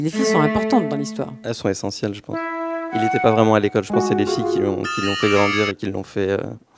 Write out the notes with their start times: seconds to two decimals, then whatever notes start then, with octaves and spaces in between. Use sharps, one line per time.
0.17 A3
2.31 E4
2.90 F#5
3.90 G#3 F#4
4.26 G1 F4 F#4 G#4
4.84 D#6 F6 A6 E7
5.03 A#6 D#7 F7 F#7
5.20 D6 E6 D7 E7 F7
5.35 D#6 F6 G#6 C7 C#7
5.53 G#6 C#7 D#7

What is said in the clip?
Les filles sont importantes dans l'histoire. Elles sont essentielles, pense. Il n'était pas vraiment à l'école. Je pense que c'est les filles qui l'ont fait grandir et qui l'ont fait euh,